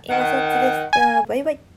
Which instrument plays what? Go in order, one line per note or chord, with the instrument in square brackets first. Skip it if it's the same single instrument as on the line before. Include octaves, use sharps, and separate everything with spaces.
[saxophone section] D#3 F#5
[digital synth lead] G#5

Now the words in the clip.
今そっちでした。バイバイ。